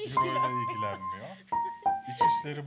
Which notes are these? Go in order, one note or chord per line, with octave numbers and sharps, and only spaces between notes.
C6
A#5
G5
A#5